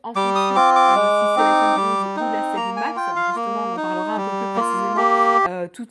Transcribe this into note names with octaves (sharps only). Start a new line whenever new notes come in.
G3 D6
D#6
C4 F4 D6
D6
G#3
C4 D#4
G3
C4 D#4
A#3 A#5
G#5
F4 G5
F5
A#3
D#4
G3
A#3 F4
A#3 G4